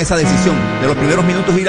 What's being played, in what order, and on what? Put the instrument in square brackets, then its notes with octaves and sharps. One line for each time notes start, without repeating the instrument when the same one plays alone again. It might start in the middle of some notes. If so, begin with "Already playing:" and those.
[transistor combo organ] D#3 A3 D#4 F#4 C5 [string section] F#3
[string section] A2
[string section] C3 [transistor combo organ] D#3 A3 D#4 F#4 C5